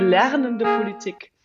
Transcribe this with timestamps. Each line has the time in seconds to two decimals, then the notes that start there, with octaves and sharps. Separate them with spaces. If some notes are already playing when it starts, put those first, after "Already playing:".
Already playing: A#3
0.64 A#3 G#4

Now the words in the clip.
lernende Politik.